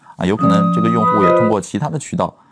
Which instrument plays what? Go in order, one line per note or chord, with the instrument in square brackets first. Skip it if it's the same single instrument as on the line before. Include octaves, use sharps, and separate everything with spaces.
[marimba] F3 C#4 D5 [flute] D#6
[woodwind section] B4 B5
[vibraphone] F4 C5 D#5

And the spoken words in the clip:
啊，有可能这个用户也通过其他的渠道